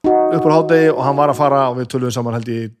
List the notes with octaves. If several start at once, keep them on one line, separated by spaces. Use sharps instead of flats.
D#4 F#4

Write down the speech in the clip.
upp á hátegi og hann var að fara og við tölum saman held í